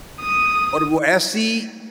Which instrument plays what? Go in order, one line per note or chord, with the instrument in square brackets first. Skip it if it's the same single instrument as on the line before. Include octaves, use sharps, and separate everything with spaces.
[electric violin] D#6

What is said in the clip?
اور وہ ایسی